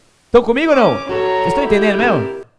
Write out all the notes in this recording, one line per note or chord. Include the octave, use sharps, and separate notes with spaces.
C#4 D6
F#4 A4 C#5 A#5
E4 G4
C4 A4 A#4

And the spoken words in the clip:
Estão comigo ou não? Vocês estão entendendo mesmo?